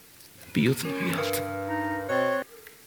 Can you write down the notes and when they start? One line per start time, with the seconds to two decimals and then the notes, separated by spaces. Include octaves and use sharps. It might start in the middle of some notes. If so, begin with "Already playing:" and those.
0.85 C#4 A#4
1.18 G2 A#4 B4 F6
1.68 D#4
2.09 B2 C4 C#5 F#6 A6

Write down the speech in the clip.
beautiful helt.